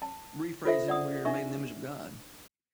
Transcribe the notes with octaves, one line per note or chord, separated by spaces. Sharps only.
A5
F4 A4 C5 E5
D5 F#5 D#6
D4 D#4 E5 C#6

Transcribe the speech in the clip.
rephrasing we're made in the image of God.